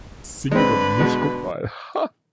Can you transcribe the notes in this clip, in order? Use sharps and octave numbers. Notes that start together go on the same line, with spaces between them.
D3 G#3 C4 B4
B2 G#3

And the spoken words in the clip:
sing über mich, guck mal.